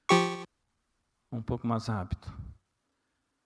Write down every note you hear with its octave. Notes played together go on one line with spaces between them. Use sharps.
F3 G4 C#6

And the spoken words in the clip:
Um pouco mais rápido.